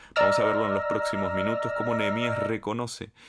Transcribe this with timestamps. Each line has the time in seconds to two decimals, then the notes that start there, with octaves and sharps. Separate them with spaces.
0.16 D5 D#5 A#5 E6 F6 A#6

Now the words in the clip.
Vamos a verlo en los próximos minutos, cómo Nehemías reconoce